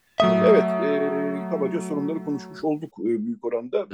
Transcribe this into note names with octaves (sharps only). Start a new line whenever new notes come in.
F#3 A3 E5 D#6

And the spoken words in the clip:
doğru. Evet, e, kabaca sorunları konuşmuş olduk e, büyük oranda.